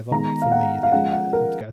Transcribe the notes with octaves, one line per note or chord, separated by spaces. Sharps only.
D#3 G#3 B3 A#5
F5
F#5
F5
F3 G#3 C#4 F#5
F#5
A#4